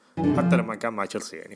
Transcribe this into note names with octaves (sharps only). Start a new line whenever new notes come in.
E3
D3
C3
F3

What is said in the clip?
حتى لما كان مع تشيلسي يعني.